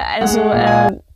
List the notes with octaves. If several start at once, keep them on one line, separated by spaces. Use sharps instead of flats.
G#3 F#5
A#2
G#5